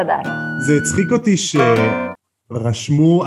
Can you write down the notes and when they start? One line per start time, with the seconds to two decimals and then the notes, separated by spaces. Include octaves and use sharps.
0.24 D#2 A#2 F5 F#6
1.56 E3 A#3 C#6
1.76 F#2 B3 C5 D5